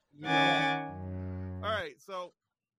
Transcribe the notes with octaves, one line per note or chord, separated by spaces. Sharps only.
D#3 C#4 F#5 G#5 D6 A6
F#2